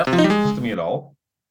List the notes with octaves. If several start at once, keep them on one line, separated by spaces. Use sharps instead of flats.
C3
F3
D#4
G3
G#3